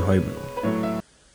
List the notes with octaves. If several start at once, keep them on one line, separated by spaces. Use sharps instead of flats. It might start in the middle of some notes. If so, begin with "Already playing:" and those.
Already playing: B2 G#3 B4 C#5
B4
A2 F#3 A3 C#5
E5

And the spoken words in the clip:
har med noen